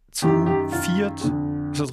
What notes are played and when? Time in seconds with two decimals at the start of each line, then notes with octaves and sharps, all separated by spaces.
0.22 F#2 D#3 G4
0.46 G4
0.72 F4
1.21 F2 D3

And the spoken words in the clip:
zu viert, ist das